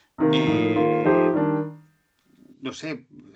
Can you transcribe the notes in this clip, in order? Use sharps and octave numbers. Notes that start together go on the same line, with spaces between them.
C3 D#3 A#3
A2 F3 A#3 D#4
D#3 A#3 F4
F3 A3 D#4 G4 C5
D#3 G3 D4